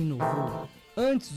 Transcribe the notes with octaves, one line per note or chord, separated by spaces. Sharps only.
C3 D#3 E3 A3 C4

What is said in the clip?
inovou. Antes,